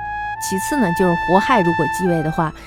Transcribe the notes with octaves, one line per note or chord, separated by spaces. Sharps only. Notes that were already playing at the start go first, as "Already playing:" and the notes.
Already playing: G#5
A5
A5
G5